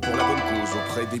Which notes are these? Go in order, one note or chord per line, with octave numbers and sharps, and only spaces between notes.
E4 F#5
D6
D5 F#5 B5
E4 E5
E4
D5
D5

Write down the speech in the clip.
pour la bonne cause auprès des